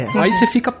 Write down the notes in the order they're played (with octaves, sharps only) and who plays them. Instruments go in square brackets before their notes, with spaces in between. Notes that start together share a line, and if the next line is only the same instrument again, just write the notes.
[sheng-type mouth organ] C6
B4
C6
A#5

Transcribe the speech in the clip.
É. Aí você fica.